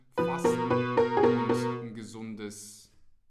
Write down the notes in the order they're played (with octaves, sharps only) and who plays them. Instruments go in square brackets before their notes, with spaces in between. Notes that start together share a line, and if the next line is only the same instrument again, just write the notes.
[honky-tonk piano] F3 B4
B2 A#4
B2 B4
B2 A#4
G#4
B2 A#4
B2 A#4